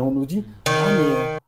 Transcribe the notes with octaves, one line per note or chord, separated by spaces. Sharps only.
D#3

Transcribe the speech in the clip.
on nous dit, mm. ah mais